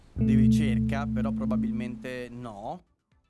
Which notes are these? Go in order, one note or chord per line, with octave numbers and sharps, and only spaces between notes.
C#2 B2 A3